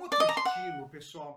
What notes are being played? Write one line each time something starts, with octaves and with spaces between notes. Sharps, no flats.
D5
D#5
A#5
C6
F#5